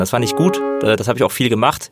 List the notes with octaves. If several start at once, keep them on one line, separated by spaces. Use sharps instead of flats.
C#4 G#4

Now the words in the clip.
Das fand ich gut. Äh, das habe ich auch viel gemacht.